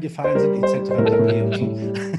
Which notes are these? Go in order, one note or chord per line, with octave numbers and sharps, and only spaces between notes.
C5
G3 A#4
G3
C5
G3
C5
A2 A#4
A4
A#4
A2
G3
A2
G3